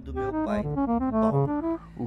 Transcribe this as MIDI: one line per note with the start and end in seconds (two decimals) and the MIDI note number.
0.15 0.28 67
0.32 0.44 63
0.47 0.62 56
0.63 0.72 50
0.76 0.83 61
0.87 0.95 58
1.00 1.08 60
1.12 1.29 57
1.32 1.44 49
1.47 1.61 62
1.62 1.74 64